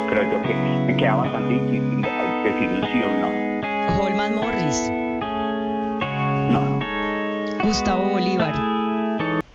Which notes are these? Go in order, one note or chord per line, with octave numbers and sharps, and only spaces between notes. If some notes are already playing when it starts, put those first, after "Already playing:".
Already playing: A3 C#4 G#4 B4
C#3 F#3 B3 E4
C#3 G#3 B3
B3 D#4 A4
G#3 B3 D#4 G#4
G#3 C#4 G#4
B3 E4 A4
A3 C#4 G#4
C#3 G#3 C#4 F#4 C#5
G#3 D#4 A4 C#5
G#3 B3 F#4
A3 E4 G#4
E3 G#3 D#4 A4 C#5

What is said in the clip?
creo yo que me queda bastante difícil decir un sí o un no. Holman Morris. No. Gustavo Bolívar.